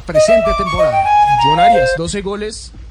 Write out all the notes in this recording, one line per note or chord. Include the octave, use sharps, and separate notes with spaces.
D#5
E5
D6
C#6
D#5
G5
G#5
G#5
A#5
F5
C5